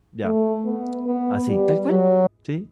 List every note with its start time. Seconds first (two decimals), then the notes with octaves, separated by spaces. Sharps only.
0.24 A3
0.65 B3
1.06 B3
1.48 G3
1.89 F#3